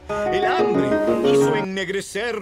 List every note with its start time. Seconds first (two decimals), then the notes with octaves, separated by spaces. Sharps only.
0.09 G#3
0.26 F#4
0.42 F#4
0.58 A#2 G#4
0.74 F#2 G#3
0.91 G#2 D#4
1.07 A#2 G#3
1.24 C#3 A#3
1.41 D#3